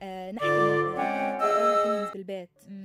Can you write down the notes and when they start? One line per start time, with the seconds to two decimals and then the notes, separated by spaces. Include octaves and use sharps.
0.41 G#2 D3 F4 A4 D5 D6
0.97 G#3 C4 C#4 C#5 F#5 G5
1.40 G#4 D#5 E6